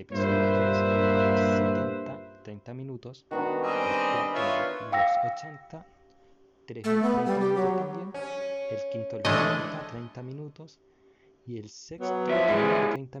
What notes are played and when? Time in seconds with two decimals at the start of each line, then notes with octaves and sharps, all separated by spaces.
0.12 G2 A#2 A#3 B4 C5 E5
3.31 D#3 B3 D4 F#4
3.63 G3 C4 D#5 G#5
4.34 F4 B4 C#5 E5
4.92 F5 G5 E6 A#6
6.84 A3
7.02 B3
7.26 G3
7.41 G4
7.56 F#3
8.14 C#4
9.25 E3 G#3 A3 C#4 D4 D#5
12.00 F#3 B3
12.29 F2 F3 B3 E4 E5
12.48 G2 E3 G#3